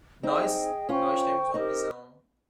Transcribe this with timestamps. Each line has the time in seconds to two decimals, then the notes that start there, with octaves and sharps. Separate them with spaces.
0.23 C4 D#4 G#4 D#5 G5
0.89 C#4 F4 C5 G5 C#6
1.54 C4 D#4 G4 A#4 D#5